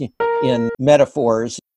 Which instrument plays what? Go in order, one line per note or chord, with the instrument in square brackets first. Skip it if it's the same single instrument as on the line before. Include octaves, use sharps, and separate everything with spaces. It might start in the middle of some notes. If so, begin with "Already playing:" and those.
[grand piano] A#4